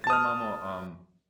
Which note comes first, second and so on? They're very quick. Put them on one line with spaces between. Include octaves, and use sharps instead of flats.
A6 A5 D#6 F6